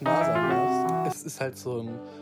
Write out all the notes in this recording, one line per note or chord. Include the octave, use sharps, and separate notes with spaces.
E3 D#4
E3 E4
F4
C3 G4
F#4
C3
E3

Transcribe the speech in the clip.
nah sein darfst. Es ist halt so ein